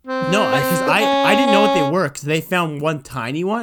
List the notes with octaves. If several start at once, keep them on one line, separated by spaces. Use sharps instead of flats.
C4
C#4
C#4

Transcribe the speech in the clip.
No, because I, I didn't know what they were because they found one tiny one.